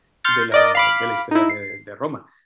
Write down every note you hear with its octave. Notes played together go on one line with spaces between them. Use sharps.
C6 F6 G6 A6 C#7
A#4 D5 D#5
F5 B5 D6
D#4 E4
C7